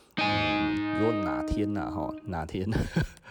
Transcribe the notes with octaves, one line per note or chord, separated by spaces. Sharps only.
D#4 G#5